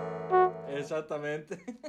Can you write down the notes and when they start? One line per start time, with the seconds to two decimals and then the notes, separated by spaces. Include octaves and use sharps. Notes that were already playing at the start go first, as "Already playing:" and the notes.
Already playing: F#2 E3 A3
0.32 F#4